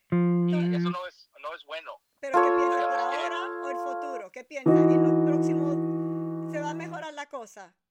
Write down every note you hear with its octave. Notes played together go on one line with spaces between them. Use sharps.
F3
F4 A4 C#5
E3 D#4 F#4